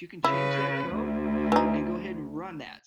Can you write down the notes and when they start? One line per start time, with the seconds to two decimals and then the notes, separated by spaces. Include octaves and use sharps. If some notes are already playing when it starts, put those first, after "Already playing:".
0.24 C#3 E4 B4
0.88 D2
1.52 E3 D#4